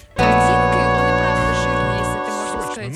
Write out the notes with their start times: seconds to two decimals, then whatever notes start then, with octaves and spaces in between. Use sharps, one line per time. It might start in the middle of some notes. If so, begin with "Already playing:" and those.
0.19 A#1 A3 B3 D4 F#4 B4 C#5